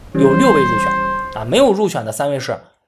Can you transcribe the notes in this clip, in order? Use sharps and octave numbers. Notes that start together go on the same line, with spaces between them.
E3 G3 C#4 C5